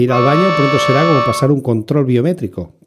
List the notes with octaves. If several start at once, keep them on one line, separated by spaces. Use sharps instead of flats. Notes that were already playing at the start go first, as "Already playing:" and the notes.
D5 C#6 E6